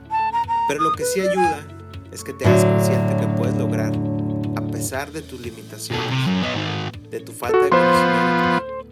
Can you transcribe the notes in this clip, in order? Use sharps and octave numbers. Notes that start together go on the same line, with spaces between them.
A5
A#5
A#5
D#6
B4
D5
G#5
A2 D3 F#3
B2 A4
C3
F#2
B3 D#4
G#2 D#3
F#4 A4
F3 B3 C5 C6